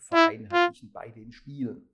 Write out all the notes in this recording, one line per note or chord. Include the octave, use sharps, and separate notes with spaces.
E4
F4